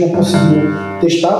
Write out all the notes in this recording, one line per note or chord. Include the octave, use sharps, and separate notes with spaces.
G2
G2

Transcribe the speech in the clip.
não conseguiu testar,